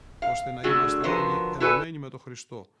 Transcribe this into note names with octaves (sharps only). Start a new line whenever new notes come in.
F5
D3 F#3 A3 F#4 G#4
D3 F3 F#3 B3 A#4 C5
E4 F#4 A4 B4 D5 G#5